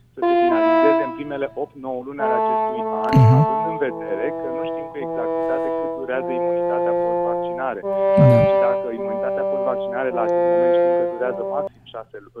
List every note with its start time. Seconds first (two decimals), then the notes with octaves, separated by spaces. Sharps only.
0.23 F4
0.51 E4
2.20 A3
2.76 A3
3.89 E3
5.02 E3
6.15 F3
7.85 G3
8.98 G3
10.12 F3
11.24 G3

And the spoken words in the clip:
să se finalizeze în primele 8-9 luni ale acestui an, Mhm. având în vedere că nu știm cu exactitate cât durează imunitatea post-vaccinare. Și Da. atunci, dacă imunitatea post-vaccinare la acest moment știm că durează maxim 6,